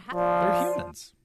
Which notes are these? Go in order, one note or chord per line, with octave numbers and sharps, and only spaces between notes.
F3 D5